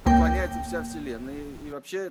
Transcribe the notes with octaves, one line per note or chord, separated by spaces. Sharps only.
C#2 A#3 G5 G6